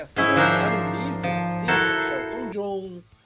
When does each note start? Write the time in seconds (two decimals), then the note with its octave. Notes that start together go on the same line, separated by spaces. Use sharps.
0.16 G#2 C#4 E4
0.36 F3 D4 A#4 C5
1.23 F3
1.68 E4 F#4 A4 A#4 C5